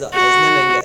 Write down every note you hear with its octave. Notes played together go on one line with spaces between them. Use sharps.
F#4